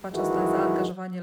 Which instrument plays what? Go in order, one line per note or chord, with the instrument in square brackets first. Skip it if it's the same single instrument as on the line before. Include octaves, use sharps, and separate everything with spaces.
[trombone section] G2 D#3 E3 G#3 E4 F#4